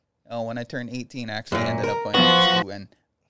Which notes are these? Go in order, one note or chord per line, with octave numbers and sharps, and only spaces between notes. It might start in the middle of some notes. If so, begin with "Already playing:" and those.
F#2 A#2
A#4
F3 B3 F#4